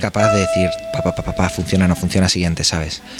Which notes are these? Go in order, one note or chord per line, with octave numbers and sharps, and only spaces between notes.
E5 E6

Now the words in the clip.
capaz de decir, papá, papá, papá, funciona, no funciona, siguiente, ¿sabes?